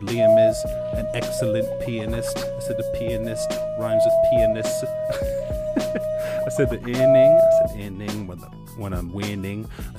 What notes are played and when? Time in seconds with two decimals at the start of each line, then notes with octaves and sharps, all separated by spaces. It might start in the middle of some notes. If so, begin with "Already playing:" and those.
0.16 E5
0.46 D#5
1.39 C5
1.60 C#5
1.80 C#5
3.25 D#5
3.86 E5
4.48 D#5
5.09 C#5
5.41 D#5
5.71 D#5
6.95 E5